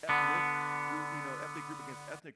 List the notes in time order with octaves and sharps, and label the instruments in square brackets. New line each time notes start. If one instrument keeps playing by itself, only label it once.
[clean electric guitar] D3 B3